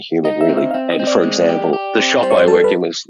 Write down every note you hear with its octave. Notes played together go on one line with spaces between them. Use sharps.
D#4 D#5
E5
C4
E5
F5
C4 E5
D#5
C4
D5
G#3
G4
G4
C4
G3 C5
C#5
C5
G3 A4
B4